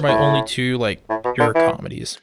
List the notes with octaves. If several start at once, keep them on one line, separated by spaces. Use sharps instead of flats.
A2
A2
B2
D3
E3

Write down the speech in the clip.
my only two like pure comedies.